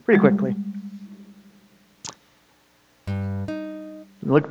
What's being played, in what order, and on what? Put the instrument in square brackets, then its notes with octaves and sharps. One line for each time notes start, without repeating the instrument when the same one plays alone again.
[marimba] G3 G#3
[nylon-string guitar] G2
D#4